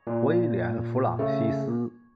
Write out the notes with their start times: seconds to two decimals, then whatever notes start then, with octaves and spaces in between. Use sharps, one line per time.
0.07 A#2
1.19 C#3 A3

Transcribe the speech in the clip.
威廉·弗朗西斯·